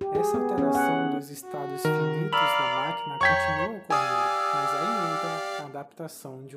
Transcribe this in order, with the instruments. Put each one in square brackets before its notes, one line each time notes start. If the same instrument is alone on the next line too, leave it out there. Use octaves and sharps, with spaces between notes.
[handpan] G4
G#4
B3
C#4
F#5
[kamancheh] F#4
[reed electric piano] D#3 [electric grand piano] A#4
[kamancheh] D5 F5 [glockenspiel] A#5 F7 F#7 [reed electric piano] B5 E6 F6
[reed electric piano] F2 G5 G6 [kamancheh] C#5 [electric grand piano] C#6 G#6 B6
[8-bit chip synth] G4 D5 F5 [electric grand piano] G#5 D#6 [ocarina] E6